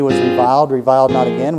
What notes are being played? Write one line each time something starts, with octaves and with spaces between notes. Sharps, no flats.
G2 G3 C4 F4 G#4
F3 A#3 F4 G#4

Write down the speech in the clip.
was reviled, reviled not again.